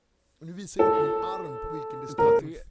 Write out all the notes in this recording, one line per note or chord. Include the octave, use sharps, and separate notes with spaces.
A4
A#4